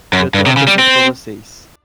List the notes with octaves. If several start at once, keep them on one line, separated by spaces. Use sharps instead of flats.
F#2
G2
C3
C#3
G3
C4